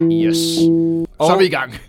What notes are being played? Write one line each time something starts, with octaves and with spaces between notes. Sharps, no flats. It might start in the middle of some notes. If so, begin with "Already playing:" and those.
Already playing: E3
E3
E3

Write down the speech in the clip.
Yes. Og- Så er vi i gang.